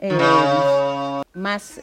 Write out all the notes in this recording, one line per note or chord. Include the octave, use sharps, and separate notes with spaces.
D#3
C#3